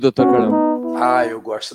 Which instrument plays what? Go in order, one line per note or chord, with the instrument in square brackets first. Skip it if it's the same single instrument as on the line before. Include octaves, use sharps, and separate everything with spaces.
[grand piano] C#4 [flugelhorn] F#4
[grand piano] B3
A3
[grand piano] B3 [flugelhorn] D#4
[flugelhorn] E4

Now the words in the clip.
doutor Carlão? Ah, eu gosto